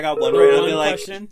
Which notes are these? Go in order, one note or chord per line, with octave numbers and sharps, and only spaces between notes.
A#4
B4
G#4
B4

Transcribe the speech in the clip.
got one The right, I'd one be like, question?